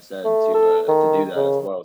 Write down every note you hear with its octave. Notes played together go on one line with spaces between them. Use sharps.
A3
A4
D#3
C#3